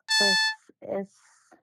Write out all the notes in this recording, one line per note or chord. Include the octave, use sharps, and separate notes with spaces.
A5